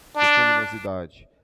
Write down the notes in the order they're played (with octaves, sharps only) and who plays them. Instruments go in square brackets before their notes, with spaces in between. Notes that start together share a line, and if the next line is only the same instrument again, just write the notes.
[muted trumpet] D4